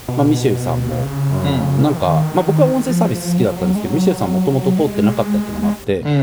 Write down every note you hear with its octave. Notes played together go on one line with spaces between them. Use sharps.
B2
B2
C#3
F3
D#3
F3
F#3
F3
F#3
G#3
F#3
G#3
G#3